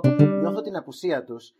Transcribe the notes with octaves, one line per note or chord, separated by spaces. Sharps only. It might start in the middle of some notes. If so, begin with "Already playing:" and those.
C3 D4
D3 G3